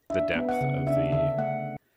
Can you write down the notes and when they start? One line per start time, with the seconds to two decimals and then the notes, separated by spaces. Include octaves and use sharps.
0.10 D4 E5
0.35 B3
0.49 F#5
0.61 C#3
0.87 D4 E5
1.12 D3 E5
1.38 A3 F#5